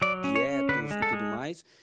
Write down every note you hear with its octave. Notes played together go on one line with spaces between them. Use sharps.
F#3 D5
C#4
C#5
C#4
D3 B4
G#3
A4
G#3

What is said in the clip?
de etos e tudo mais.